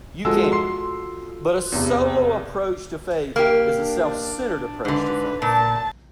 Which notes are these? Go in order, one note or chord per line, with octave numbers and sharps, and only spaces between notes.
F3 G#3 F4 F#4 A4 E6
C6 C7
F1 E2
A#3 G4
D4
G#2 D3 B4
A#2 A5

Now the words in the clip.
You can. But a solo approach to faith is a self centered approach to faith.